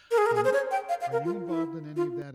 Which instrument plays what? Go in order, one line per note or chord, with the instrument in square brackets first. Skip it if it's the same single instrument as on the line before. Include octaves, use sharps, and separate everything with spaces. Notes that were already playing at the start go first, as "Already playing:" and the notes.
[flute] A#4
G#4
A#4
G#4
C5
C#5
G5
F5
F5
A#4
F4
E4
F4